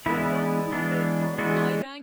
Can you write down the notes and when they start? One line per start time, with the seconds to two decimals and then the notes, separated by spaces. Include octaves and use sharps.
0.06 E3 G#3 B3 D4 E4
0.72 E3 G#3 B3 D4
1.38 E3 G#3 B3 D4 F#4